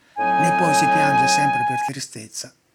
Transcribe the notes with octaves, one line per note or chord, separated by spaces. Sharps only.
A2 F#3 C4 D#4 G#5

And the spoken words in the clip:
né poi si piange sempre per tristezza,